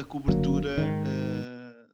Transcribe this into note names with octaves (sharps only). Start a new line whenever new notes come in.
F#1 D3 F#3 A#3
G#2 D#3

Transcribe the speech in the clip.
a cobertura uh,